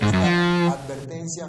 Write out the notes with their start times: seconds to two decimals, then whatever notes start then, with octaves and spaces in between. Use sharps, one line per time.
0.02 G#2
0.13 F#2
0.24 F3